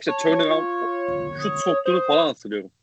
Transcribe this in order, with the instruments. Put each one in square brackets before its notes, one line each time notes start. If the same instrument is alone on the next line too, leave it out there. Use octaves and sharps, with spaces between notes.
[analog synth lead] C#5 [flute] A5
[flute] F4
D#6
[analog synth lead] C5 [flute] D#6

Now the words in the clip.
işte turnaround şut soktuğunu falan hatırlıyorum.